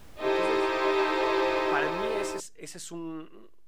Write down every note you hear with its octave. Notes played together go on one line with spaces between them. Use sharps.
D#4 E4 G4 A4 C5 D#5